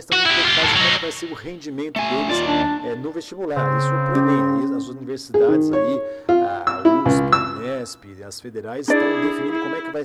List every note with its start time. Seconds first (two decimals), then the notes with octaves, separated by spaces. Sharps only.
0.12 F#4
0.25 E4 G4
0.44 F4 G4
0.61 D#2 A2
0.76 F#3 D#4
1.96 A3 G#5
2.29 D#2 F4 D5
2.47 D4
3.57 C#3 C4
4.15 C#4
5.34 G#4
5.48 D#3
5.73 C#5
6.29 F4
6.67 E6
6.85 E4
7.06 C#2
7.33 E6
8.88 D4 E4 G#4 D5
9.52 E4